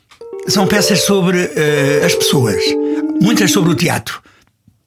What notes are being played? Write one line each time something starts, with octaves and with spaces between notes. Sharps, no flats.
A#4
G4
F#4
A4
A#4
C5
D5
A#4
C5
A#4
A4
G4
G4
G4
A4
A4
D4
D#4
D#4
D#4
D4
D4
D#4